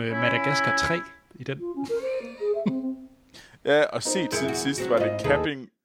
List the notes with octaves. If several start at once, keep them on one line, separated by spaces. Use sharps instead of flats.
C#4 E4
F4
C#4
A#4
C5
A#3
G#4
E5
C4
C4
D#4 C5
F#2 E4 G#4 A#4 G6 C#7
E2 F#4
F#3 C4 F#4
G#2 E4 F4 C5 D#5
D#2 D#3 D#4 G#4 A4 B4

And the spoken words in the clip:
øh, Madagaskar 3 i den. ja, og set siden sidst var det Cabin,